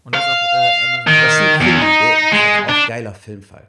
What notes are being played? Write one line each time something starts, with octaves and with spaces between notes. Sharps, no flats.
F5
D#3
E2
D#4
G#3
D4